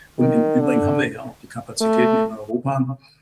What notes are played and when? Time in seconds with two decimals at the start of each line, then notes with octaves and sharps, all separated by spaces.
0.19 D#3
0.60 D3
1.81 A3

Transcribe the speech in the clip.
Und im Übrigen haben wir ja auch die Kapazitäten in Europa.